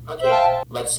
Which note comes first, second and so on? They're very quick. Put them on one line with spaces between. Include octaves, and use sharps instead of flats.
E5 C5 G5 F5 A5